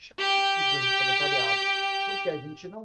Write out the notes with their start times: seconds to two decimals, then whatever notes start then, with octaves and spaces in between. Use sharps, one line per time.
0.19 G4 G5